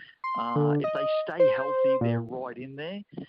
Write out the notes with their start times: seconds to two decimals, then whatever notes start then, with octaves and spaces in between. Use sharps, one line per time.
0.24 C6
0.56 D3
0.84 D#5
1.40 C5
2.01 A#2